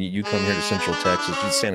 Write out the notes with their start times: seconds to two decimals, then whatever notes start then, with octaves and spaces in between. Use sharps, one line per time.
0.24 G#3 G#4
0.78 B3 B4
0.91 D4 D5
1.04 E4 E5
1.17 D4 D5
1.32 C#4 C#5